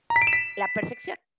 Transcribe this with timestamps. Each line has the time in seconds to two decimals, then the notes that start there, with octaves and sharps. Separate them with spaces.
0.10 A#5
0.16 B6
0.22 D7
0.27 E7
0.33 B6